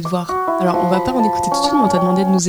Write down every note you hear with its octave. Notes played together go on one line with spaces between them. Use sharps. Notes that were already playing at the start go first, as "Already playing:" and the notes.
D6
F#4
E4
F3
B5
A5
C#4
C#4
G5